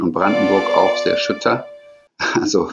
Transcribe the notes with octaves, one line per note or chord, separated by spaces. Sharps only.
B3 F4 A4 D5